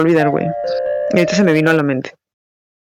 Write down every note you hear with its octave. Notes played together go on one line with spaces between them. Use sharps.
F5
D5
C5
D5
D#5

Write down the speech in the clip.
olvidar, güey. Ahorita se me vino a la mente.